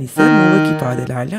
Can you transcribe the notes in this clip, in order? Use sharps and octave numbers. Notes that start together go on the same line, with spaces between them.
D#3